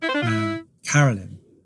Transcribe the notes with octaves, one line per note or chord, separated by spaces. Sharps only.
E4
C5
D4
F4
E4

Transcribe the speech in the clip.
uh, Carolyn